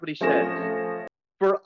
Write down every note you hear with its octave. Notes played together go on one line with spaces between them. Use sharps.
F3 A3 C#4 G#5 A#6 E7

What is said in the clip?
what he says. For